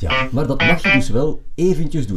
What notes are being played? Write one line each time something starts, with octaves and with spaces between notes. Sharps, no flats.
C3
E3
G3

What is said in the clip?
Ja. Maar dat mag je dus wel eventjes doen.